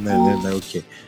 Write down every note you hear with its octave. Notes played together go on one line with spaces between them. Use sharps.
A#3 F#4 G5
A#5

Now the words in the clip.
Ναι, ναι, ναι, okay.